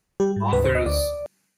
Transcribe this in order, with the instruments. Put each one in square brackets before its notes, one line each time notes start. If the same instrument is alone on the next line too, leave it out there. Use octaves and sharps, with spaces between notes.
[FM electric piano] G3 G4
G#2
D2 B4
C5
D2
D#5
D2 D5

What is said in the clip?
authors,